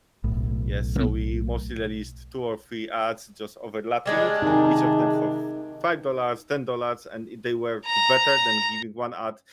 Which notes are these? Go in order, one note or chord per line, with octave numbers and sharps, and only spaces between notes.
B1 A2
G3 G#3 D4
C3 D#3 D#4 G#5
A#5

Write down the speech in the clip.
Yes, so mm-hmm. we mostly released two or three ads just overlapping, each of them for five dollars, ten dollars, and they worked better than giving one ad